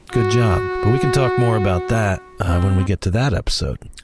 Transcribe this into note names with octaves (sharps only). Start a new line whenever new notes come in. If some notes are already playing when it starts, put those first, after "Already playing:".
F#4
C4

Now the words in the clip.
Good job. But we can talk more about that uh, when we get to that episode.